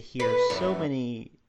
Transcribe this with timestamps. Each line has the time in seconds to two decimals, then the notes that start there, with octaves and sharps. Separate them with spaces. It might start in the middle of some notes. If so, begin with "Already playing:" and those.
0.20 B4
0.50 F#2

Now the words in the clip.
hear so many